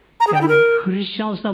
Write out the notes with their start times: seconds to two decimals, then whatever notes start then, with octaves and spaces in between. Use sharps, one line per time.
0.20 A#5
0.27 G#4
0.34 G5
0.41 E4
0.48 A#4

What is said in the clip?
Yani Hristiyanlıkta